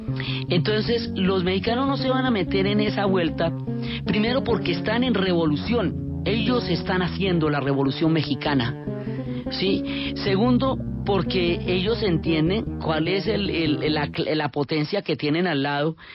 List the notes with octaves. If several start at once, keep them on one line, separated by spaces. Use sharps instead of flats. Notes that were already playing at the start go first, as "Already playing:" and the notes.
Already playing: A3
C3
C3
C3
D2
F#2 A#3
F#2
F#2
F#2
F#2 B3
C#3 C4
C4
C#3 B3
F#2 C4
C4
C#2 C#4
C3
C#4
C3 C4
C3 A#3
B3
C#2 C4
C3
C3 A#3
C#2
C#3 A3
F#2 G#3
G#3
C#3 G3
F#2 F3
F#2
F#2
F#2
F#2
E2
C#3
E2
C#3
F3
E2 F#3
E2
E2
E2
D3
D3
D3
D3
D3
D3
D2
D3
C3 G#3
C3 A3
C4
D2 B3
D2 C4
D2 C#4
D2
D2
C3
C2
A#2
C2
A#2
C2 B3
A#3
C2 A3
A#2 A#3
C2 G#3
D#2 G3
D3 F#3
D#2 D3
D#2 D#3
D3 E3
D3 D#3
D#2 E3
D3 D#3
C3 D#3
E2 D3